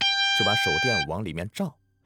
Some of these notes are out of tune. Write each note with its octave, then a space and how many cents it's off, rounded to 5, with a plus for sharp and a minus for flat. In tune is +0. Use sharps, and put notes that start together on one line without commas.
G5 +15